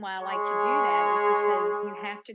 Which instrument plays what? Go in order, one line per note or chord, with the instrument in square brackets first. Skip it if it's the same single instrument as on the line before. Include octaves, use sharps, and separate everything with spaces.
[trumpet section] G#3 G#4 C#5